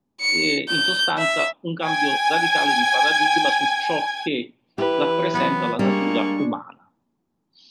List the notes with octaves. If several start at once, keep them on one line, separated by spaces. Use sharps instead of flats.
C#7
G6
E5
G5 G#5 G#6
E3 E4 G4 B4
F#3 B3
G3 G#3 A#3 D4 C#6